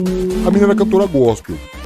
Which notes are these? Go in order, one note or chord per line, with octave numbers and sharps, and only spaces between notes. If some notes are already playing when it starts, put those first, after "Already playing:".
Already playing: F#3
A3